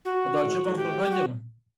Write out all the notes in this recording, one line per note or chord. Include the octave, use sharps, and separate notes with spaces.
F#4
G4
G4
F#4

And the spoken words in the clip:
A Deutsche Bankot hagyjam?